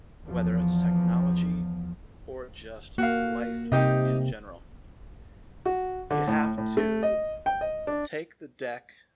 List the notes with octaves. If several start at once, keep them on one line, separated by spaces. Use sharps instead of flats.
E2 F3
A#3 F#4 F5
C3 D#4 G4 D#5
F#4
D3
A2
A2
A3
D#5
G5
D#5
D4